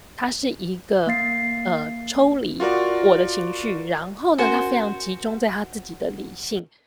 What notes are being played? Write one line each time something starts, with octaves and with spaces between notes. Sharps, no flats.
A#3 F5 A6 C7
F4 F#4 A#4 D5
C#4 F#4 A#4 C5 G#5